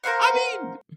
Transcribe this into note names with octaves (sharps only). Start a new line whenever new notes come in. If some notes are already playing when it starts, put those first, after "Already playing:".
A#4 C5 F5 F#5